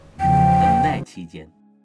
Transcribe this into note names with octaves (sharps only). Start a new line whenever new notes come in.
E2 C#3 F3 G5